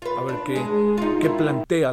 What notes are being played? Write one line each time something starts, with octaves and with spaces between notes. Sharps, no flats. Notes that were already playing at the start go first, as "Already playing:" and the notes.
F4 B4
D4
G#3 G#4
D#4 F4
D#3 E4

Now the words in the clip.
A ver qué, qué plantea